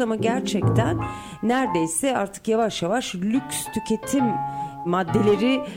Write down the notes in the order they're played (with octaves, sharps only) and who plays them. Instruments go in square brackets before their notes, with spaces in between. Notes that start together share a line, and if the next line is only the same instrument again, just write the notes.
[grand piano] F3 G3 G#3 C4
A1 A#4
A1 E2
G#5 C6 D#6 E7
A5 C6
[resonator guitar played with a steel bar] D3
A5
C5
C#3
A#2
D4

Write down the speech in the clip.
ama gerçekten neredeyse artık yavaş yavaş lüks tüketim maddeleri